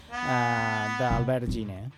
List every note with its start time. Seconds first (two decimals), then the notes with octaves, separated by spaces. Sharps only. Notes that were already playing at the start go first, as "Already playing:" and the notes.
0.11 B3
1.10 C3
1.48 A2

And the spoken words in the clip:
eh, d'Albert Giner.